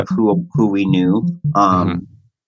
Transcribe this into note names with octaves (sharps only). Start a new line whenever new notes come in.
F#3
F3
D3
D3
F3
F3
D3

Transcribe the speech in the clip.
of who who we knew, um, mm-hmm.